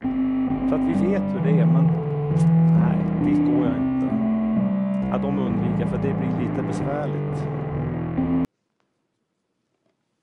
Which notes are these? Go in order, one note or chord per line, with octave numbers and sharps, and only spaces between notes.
G1 C4
G1 C4
G2 G3
D3 E3
E1 D3
E1 E3
E2 G3
C3 D4
C2 C4
C3 A3
C3 G3
C2
A1
A1
G2
D3
E1
E1
E2 C4